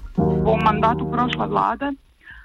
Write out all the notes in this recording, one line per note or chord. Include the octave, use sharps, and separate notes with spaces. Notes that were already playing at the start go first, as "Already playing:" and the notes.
D#2 D#3 F#3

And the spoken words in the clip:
po mandatu prošle vlade e,